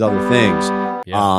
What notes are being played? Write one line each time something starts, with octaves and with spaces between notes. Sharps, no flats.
G3 B3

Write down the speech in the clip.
other things. Yeah.